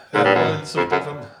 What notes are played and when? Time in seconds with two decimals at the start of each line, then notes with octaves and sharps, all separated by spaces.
0.14 G#2
0.25 G2
0.35 F#2
0.77 F2
0.91 F#2